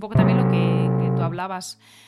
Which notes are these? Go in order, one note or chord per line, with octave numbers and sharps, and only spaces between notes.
C3 F#3